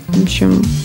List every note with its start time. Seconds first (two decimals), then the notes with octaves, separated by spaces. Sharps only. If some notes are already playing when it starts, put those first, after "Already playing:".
0.08 F3
0.28 A#1
0.48 A#3
0.63 D3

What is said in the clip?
В общем,